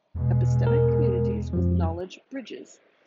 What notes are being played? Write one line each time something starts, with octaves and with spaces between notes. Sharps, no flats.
E2 B2 G#3
A#4
F2 F3